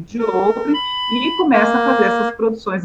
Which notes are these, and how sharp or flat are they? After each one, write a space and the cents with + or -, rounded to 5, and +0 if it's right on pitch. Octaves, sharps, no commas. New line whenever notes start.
A#4 -40
B5 +15
A#3 +5